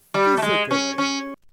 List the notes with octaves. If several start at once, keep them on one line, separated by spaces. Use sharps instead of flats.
G3
A3
G#3
C#4
C#4